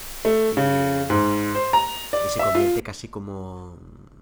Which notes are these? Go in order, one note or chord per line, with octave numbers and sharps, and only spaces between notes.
A3
C#3
G#2
C5
A#5
D5
E5
F4